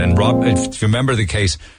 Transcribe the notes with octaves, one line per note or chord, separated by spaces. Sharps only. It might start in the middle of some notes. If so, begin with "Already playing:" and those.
Already playing: A#2 F3 G#3
C4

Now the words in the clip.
And Rob, if you remember the case,